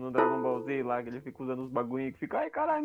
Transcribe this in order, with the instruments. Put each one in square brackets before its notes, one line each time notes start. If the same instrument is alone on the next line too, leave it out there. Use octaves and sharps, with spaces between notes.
[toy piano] E4 F4 A4 C5 A5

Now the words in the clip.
no Dragon Ball Z lá, que ele fica usando os bagulho que fica, ai caralho,